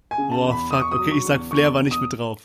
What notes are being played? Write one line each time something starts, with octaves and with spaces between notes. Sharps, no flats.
G#5
C#3
A5
E2
B5
E2 D#6
C#6
D#6
F#3
C#6
E2
E2 C#6
E2
D#6